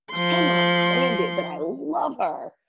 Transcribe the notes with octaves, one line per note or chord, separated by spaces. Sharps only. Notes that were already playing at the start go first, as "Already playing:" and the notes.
F3 C6